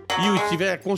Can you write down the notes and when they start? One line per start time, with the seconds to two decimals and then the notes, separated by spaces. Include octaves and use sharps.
0.10 F#3
0.23 F#3
0.37 G#3